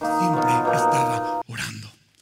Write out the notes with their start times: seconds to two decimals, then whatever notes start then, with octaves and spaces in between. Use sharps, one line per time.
0.01 D#3 A#3 D#4
0.33 B2 F#3 B3 F4
0.65 B2 A#3 D#4